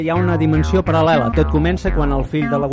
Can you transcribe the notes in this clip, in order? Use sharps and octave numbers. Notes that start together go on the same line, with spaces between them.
G#2
D#2
G#2
A#3
D2
F#1
A#3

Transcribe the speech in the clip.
hi ha una dimensió paral·lela. Tot comença quan el fill de la